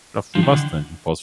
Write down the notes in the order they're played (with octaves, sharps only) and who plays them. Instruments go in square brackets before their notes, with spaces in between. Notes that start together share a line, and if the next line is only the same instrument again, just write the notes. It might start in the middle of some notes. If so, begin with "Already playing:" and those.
[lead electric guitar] F3
D#3
D3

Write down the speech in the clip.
Já fui bastante. Não posso